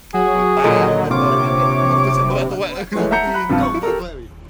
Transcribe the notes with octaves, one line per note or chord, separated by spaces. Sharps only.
F#3 F#4 G#4
A#2 D3 D#3 D#5
C3 F4 C#5 D6
E3 G#3 A3 C#5
E5 F#5 A5 A#5 G6 C#7
B5 F#6
G2 C3 F3 F4 A5
C#6
G4 A4 A#4